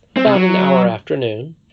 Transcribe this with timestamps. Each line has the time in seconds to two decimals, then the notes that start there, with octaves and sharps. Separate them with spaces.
0.17 C4
0.26 C3
0.36 F#3